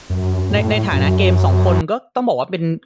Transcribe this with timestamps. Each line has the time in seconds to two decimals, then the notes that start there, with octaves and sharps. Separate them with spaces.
0.10 F#2
0.50 A2
0.92 F#2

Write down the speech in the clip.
ในในฐานะเกมสองคนก็ต้องบอกว่าเป็น